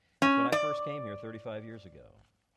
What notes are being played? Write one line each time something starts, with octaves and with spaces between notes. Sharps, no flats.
C#4
D5